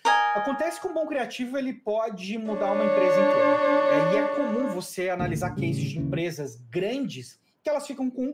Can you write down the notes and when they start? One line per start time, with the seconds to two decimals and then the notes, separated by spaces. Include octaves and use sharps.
0.05 A#4 D#5 G#5
2.50 D4 C#5
5.19 A1 D2 A#2 D3
5.57 A2 C#3 G3
5.96 D#2 C#3 E3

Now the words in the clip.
Acontece que um bom criativo ele pode mudar uma empresa inteira. É, e é comum você analisar cases de empresas grandes que elas ficam com um